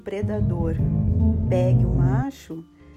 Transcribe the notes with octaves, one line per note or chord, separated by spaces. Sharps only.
G#2
C2
F1
G#1
E2
A3
F1
B2
A1
C3